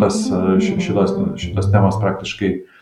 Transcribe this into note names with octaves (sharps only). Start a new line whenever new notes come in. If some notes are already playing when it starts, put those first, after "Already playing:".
A3
C4
A3
G3
A3
G3
F3
F3
G3
G3
F2
G2
G2
A2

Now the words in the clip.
tos, šitos, šitos temos praktiškai,